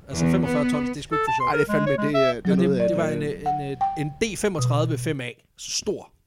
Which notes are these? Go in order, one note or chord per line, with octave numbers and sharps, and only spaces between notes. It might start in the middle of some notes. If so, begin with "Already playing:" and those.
E2
B3
A4
A5
C6
A#4
G#3
C#5
G#3
E5
F#3
D5
F#5
G5
B2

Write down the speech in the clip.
Altså 45 tons, det er sgu ikke for sjovt. Ej, det er fandme, det, er- det er Og noget af det, det et, var en, øh, øh, en, en, en D35 5A, så stor,